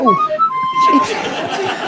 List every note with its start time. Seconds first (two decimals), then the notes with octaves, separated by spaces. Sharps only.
0.07 C#6
0.17 D#6
0.28 D#5
0.39 E6
0.49 C6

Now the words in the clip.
Oeh.